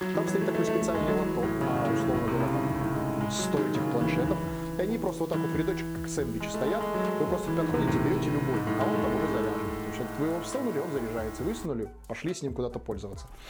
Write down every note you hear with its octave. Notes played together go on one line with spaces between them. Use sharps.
F#3
E3
F#3
A3
A3
A3
A3
G#3
F#3
E3
A2
C#3
A2
A2
A2
A2
C3
C#3
D#3
C3
A2
G#3
G#3
F#3
D#3
C#3
D#3
E3
E3
E3
G#3
A3
G#3
G#3
F#3
E3
D#3
C3
A2
G#2
A2
G#3
A3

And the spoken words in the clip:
Там стоит такой специальный лоток на, условно говоря, там там 100 этих планшетов, и они просто вот так вот в рядочек, как сэндвичи стоят, вы просто подходите, берете любой, а он там уже заряженный. То есть вот вы его всунули, он заряжается, высунули, пошли с ним куда-то пользоваться.